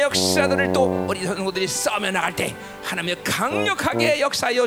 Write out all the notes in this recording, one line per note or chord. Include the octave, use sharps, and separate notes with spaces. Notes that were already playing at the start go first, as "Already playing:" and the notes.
F#2
G#2
A#2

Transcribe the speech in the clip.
역사들을 또 우리 성도들이 싸며 나갈 때 하나님의 강력하게 역사하여